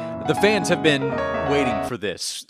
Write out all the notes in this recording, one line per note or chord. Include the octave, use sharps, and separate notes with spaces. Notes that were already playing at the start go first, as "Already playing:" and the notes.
Already playing: A#2 E3 E5
F#2
F#5
F#2 G#5
F#5
G#3
F#5
C#3 E5
A#4
E2 D#5
C#5
E2 E5
F#5
C#3 D#5
F#5
E5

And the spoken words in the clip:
the fans have been waiting for this.